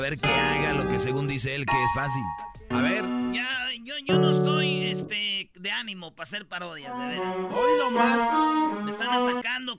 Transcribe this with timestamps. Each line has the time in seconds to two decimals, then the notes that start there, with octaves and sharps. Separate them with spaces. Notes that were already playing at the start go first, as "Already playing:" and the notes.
0.23 B1 D3 A#3 G4 G#4
1.68 G#5 A#5 C#6 A#6 D#7
2.70 B2 E6
4.09 D3 F#3
6.84 B3
7.14 F#3
7.53 B4
7.95 A#3
8.30 D#4
8.70 G#3
9.04 B3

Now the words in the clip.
ver que haga lo que según dice él que es fácil. A ver. Ya, yo, yo no estoy este, de ánimo para hacer parodias, de veras. Hoy nomás. Me están atacando